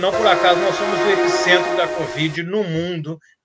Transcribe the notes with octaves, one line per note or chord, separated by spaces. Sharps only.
D#4 F4 F#4 G#4 C5 E5